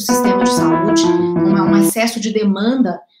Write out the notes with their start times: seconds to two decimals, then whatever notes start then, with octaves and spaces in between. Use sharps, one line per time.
0.09 B3
0.24 B3
0.41 B3
0.57 E3
0.72 E4
0.88 E4
1.03 F3
1.19 F3
1.36 E3
1.51 E3
1.67 E3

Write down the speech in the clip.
sistema de saúde, então é um excesso de demanda